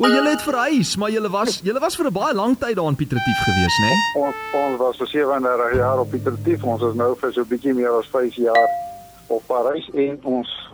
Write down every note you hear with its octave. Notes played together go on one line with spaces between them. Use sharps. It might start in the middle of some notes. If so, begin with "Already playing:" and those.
G#4 D#5 F6 F#6
G5
A#5
A4
G#2 D3
F5